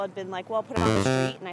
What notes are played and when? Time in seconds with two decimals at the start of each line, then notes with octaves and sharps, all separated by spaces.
0.76 F2
0.86 A2
0.96 G2
1.05 C3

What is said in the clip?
had been like, well, put it on the street. And I